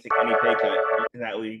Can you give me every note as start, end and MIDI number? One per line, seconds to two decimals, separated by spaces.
0.10 1.07 69
0.10 1.07 73
0.10 1.07 74
0.10 1.07 76
0.10 1.07 78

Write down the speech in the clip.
to take any pay cut in that league?